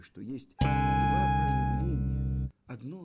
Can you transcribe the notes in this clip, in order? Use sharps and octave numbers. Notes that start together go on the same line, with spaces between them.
C2 D3 G#5